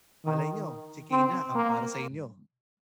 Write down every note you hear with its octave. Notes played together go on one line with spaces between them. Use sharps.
D#3
C4
A#3